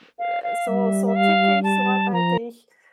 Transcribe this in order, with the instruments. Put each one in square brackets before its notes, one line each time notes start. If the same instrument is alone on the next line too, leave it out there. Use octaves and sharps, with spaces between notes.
[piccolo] F5
F5
[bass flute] G3 [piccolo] E5
[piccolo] E5
F5
A5
[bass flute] F3 [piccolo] A#5